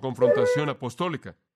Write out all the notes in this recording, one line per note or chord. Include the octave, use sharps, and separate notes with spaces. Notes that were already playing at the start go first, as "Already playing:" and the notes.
B4
D5
G#4
B4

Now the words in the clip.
confrontación apostólica.